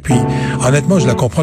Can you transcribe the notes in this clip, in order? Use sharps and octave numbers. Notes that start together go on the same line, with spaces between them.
C#2 B2 A3 F#5 A5
F#3 A3